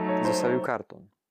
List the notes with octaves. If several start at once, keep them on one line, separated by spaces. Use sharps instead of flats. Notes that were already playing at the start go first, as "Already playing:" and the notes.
Already playing: F#3 A3 D#4 A4
C#5
C5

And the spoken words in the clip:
zostawił karton.